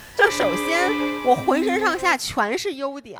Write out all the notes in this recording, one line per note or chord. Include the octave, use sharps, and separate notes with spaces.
D4 G#4 C5 B5 D6
C4